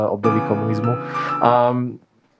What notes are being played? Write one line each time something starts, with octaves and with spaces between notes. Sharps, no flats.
C#3 E3 B3 D6
E6
D6
E6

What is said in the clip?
období komunizmu. Um,